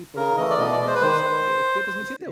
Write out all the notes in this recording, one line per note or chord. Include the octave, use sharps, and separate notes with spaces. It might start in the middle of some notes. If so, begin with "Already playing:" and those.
C#3 A#4
E3 A3 D#5
D5
B2 D#5
D5
G#3
C5
B4
D#3 C5